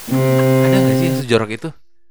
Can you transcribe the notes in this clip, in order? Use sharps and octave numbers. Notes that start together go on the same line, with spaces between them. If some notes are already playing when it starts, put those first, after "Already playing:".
C3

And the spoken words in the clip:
Ada nggak sih yang sejorok itu?